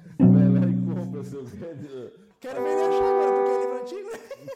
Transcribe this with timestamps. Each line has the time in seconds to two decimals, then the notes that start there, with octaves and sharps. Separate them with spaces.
0.20 B2 F#3 C4 D4
2.57 B3 G4